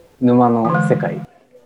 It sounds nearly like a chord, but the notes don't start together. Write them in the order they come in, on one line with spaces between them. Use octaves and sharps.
E3 D3 G#3